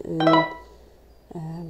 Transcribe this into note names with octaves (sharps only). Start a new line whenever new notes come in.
G5
E5
B5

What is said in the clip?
En uh,